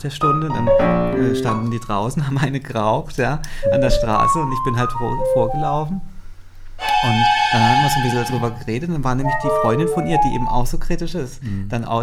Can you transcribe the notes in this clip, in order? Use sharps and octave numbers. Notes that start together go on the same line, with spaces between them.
D#6
A#5
C#5
A#1
C3
C#6
C#5
D5
C#6
A#5
C6
D#6
A#5
C5
G5
F#5 G#5 A5 G6
D#5 F5 A5
A4 D#5 A#5 D6
A4
D5 F#5
G#5
A5